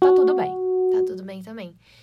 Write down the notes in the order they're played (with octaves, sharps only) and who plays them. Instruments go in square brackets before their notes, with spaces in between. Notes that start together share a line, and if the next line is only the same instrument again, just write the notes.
[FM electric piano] F#4